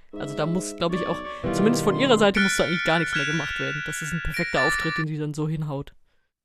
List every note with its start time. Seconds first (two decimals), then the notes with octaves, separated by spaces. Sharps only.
0.14 G#2 E5
0.89 B1 C#5 D5
1.44 B2 D#3 E3 G3 F4 G4
1.90 F#1 C6
2.35 F6 F#6 A6 B6 C#7 D7
3.13 F6 F#6 G#6 B6 E7 F7
4.34 A#6 D7
4.56 D6 A6 D7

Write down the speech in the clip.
Also da muss, glaube ich, auch, zumindest von ihrer Seite muss da eigentlich gar nichts mehr gemacht werden. Das ist ein perfekter Auftritt, den sie dann so hinhaut.